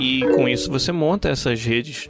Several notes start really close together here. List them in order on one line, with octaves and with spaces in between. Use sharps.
B4 D4 A#4 F#4 C#5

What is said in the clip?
E com isso você monta essas redes.